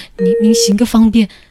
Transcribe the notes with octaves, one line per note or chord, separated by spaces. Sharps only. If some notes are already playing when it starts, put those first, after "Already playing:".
A#4